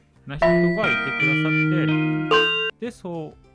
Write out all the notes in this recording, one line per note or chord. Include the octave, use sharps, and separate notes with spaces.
F3 E5 B5 B6
C2 A#3 D#5 G5 F6
D#3 D5
D#4 F4
A4 C6 G6 F7